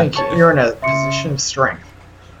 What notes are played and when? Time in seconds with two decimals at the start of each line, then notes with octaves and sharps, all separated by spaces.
0.16 C#5 A5 C#6
0.82 C#3 E5 C6 C#7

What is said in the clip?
I think you're in a position of strength.